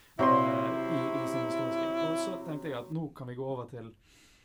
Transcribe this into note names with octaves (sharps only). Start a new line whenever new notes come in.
C3 F#3 E4 C5 C6